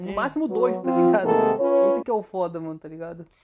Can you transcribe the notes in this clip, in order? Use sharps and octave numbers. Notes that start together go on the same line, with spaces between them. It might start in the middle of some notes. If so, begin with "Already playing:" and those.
F#3 B3
F3 C4 F4
G#2 C3 D#3 A3 A#3 A4
C#4 F4 B4 C#5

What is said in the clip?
No É. máximo dois, tá ligado? Esse que é o foda, mano, tá ligado?